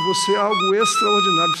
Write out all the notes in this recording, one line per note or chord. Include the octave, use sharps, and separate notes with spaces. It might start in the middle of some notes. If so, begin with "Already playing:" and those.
Already playing: B5
C#6
D#6
D#6
E6
D#6